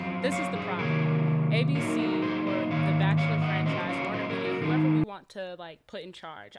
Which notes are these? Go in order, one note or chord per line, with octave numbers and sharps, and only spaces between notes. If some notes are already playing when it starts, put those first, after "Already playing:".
Already playing: F#2 F3 C4 F4
C#5 F5
G#4 C5
C3 D#3 F#3 A#3 A#4 C#5
A#2 F#3 A#3 D#4 A#4 C#5
F#4 A#4
G#4 C5
C5 D#5
G#2 D#3 A#3 C#5 F5
C#5 F5
D#5 F#5
A#2 F#3 C#4 F4 C5 D#5
C#5 F5
C5 D#5
A#4 C#5
F#4 A#4
D#3 G#3 D#4 F4 G#4